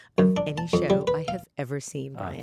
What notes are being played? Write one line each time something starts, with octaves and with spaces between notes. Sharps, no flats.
F#2
D4
A5
F2
G3
B4
F5